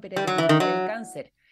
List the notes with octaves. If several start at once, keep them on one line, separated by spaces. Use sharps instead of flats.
G3
F#3
E3
D#3
F#3